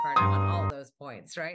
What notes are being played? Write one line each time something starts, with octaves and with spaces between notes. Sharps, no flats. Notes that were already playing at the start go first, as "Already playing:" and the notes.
Already playing: A#5
G2 C6 D#6